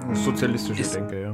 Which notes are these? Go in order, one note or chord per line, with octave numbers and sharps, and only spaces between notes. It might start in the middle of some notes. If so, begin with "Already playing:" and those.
Already playing: F#2
F#1 G#3
D#3
F#1
D#3
G#3